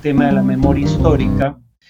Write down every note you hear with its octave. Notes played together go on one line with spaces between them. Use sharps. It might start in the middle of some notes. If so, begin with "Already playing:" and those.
B3
G3
D1 D#2 F3 D4
G2 D#3
C2 F2 C3
F1 G2 C3